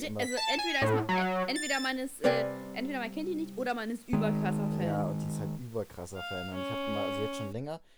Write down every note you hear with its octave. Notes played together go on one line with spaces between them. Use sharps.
B6
A5
G#5
A2
F#3
A6
C3 G3 B4 D5 G5 G#5
D#3 G#3
F5
C#4